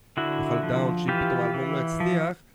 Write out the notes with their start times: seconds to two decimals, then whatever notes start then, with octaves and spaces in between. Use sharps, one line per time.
0.17 D3 E4 F#4
0.63 F3
1.08 E3 F4 G4
1.54 E3
2.00 F3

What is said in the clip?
אוכל דאון, שאם פתאום האלבום לא יצליח,